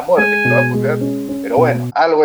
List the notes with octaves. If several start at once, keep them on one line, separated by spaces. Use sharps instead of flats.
G#3 G#5
B2
G#3
C#4
C#4
B2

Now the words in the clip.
muerte que lo va a pusear, pero bueno, algo